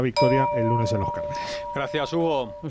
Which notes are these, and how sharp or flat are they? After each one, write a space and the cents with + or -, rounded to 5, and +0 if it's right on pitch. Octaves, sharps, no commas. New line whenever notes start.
D5 +0 A#5 +40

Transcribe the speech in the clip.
victoria el lunes en los Cármenes. Gracias, Hugo. Un